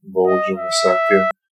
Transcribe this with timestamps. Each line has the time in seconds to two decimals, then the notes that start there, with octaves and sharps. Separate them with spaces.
0.27 D#5
0.56 E5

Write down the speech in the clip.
baudžiamas, sakė